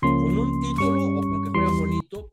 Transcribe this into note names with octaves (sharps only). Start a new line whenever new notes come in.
C#2 C#3 F3 A#3 C#4 C6
G2 G3 C#4 C#6
E2 E3 G3 C6